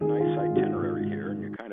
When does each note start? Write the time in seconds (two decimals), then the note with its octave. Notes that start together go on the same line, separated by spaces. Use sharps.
0.01 D#3 G#4
0.20 F4
0.26 D#3
0.39 F4
0.50 G#2
0.57 F#4
0.75 G#2 F4
1.00 G#2
1.25 G#2